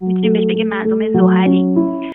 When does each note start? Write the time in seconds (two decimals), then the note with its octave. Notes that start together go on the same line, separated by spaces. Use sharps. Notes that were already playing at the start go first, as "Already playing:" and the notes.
Already playing: F#3
0.23 A3
0.54 A3
0.84 A3
1.14 F#3
1.45 C#4
1.76 E4